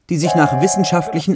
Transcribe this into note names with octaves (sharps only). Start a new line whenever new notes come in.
C5 C#5 D#5 E5 F#5 G#5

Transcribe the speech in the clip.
die sich nach wissenschaftlichen